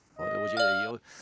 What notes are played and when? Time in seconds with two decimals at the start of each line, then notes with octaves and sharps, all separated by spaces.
0.19 D#5
0.57 D5 F5 F6